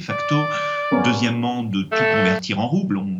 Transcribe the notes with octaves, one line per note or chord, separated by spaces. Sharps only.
D5
B3 C#4 A#4
A3 A4
A4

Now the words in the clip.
facto. Deuxièmement, de tout convertir en roubles.